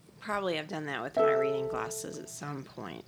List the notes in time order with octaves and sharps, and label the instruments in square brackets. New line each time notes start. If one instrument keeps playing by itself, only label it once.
[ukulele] A4 E5